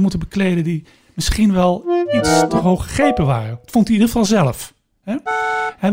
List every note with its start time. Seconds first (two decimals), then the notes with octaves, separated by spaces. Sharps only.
1.86 F4
2.08 A2 D5
2.22 E3 D#4 A#4 F#5
2.50 F3 A3 A#3 E4 G4
2.62 G3
3.01 B4 D#5 F#5 D6
5.26 A4 F#5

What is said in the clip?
moeten bekleden die misschien wel iets te hoog gegrepen waren. Dat vond hij in ieder geval zelf. Hè? Hij,